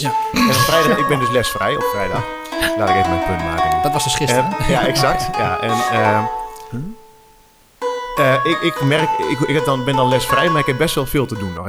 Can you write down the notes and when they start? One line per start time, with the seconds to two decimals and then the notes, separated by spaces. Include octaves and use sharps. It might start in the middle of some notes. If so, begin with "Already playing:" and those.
0.05 A4
0.40 C#5
0.58 C#5
0.74 D#5
0.98 C#5
1.22 C#5
1.46 C#5
1.81 B4
2.16 D#4
2.52 E4
2.87 F#4
3.04 E4
3.22 D#4
3.39 E4
3.58 F#4
3.93 A4
4.29 A4
4.51 D#4
4.76 E4
4.98 F#4
5.34 G#4
5.69 F#4
5.79 D#5
5.87 C#5
5.96 B4
6.05 A4
7.82 B4
8.17 C#5
8.52 D#5
8.76 B4
8.99 A4
9.22 B4
9.59 B4
9.93 A4
10.11 B4
10.29 C#5
10.47 B4
11.35 B4